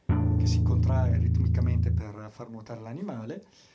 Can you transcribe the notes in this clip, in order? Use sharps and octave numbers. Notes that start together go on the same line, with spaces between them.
E2 A2 D4